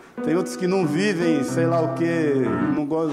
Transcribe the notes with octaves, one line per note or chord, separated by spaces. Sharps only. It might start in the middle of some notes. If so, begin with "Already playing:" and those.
B3
D3
B3
C3
F#2
D3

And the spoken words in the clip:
Tem outros que não vivem, sei lá o que, não,